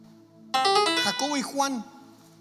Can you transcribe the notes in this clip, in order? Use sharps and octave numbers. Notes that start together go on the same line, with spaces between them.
C4
G4
G#4
E4
B4